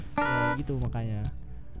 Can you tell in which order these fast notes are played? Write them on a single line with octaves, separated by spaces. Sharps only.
D4 A#4 B4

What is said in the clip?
ya gitu makanya